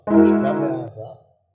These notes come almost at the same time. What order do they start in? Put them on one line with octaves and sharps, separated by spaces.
G#3 E4 A#4 F#4